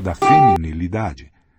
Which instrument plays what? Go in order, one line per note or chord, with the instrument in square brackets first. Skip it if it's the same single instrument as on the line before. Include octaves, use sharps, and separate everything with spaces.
[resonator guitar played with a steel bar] G4